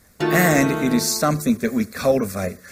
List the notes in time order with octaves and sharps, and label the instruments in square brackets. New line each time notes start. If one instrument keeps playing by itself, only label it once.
[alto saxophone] D#3 [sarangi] A3 [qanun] F4 F#4 A5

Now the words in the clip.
and it is something that we cultivate.